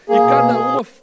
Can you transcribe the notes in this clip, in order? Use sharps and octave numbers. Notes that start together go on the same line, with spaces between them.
A#3 G#4
B2